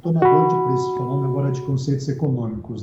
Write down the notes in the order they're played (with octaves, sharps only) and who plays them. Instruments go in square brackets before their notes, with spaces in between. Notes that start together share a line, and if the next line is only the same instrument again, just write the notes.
[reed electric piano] F#4 B5